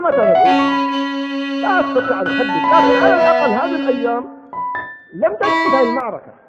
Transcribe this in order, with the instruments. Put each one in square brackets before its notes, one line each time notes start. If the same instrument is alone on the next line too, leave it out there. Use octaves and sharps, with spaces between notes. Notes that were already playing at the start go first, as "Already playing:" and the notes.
[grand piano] C#5
E5
F#5
[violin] C#4 [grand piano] A5
[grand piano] C#6
B5
[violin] C#4
[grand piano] C#6
F#6
E6
[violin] C#4 [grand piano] F#6
[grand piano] A5
B5
[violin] C#4 [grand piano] A5
[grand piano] B4
B4
E5
C#5
[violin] B3 [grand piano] E5
[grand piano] A5
[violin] C#4
[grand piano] B5
A6
[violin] E4 [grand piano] C#6
[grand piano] C#6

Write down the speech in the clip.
متى ندعو؟ لا أستطيع أن أحدد لكن على الأقل هذه الأيام لم تنتهي المعركة.